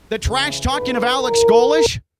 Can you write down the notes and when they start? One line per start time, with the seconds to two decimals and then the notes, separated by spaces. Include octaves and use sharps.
0.22 E2 C#3 E3
0.70 E2 D3 B4
1.20 E2 C#3 E3 A#4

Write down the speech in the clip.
the trash talking of Alex Golesh.